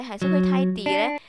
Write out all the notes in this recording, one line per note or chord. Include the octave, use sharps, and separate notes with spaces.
F#3
D4